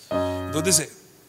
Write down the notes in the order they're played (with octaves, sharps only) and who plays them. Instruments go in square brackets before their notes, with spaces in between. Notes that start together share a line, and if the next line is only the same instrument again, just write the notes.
[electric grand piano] F#2 D#5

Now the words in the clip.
Entonces dice,